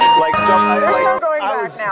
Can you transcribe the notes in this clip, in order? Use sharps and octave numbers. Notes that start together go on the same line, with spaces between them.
A#5
G#3 D#4 D#5
C5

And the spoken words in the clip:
Like some, I, There's like, no going I back was now.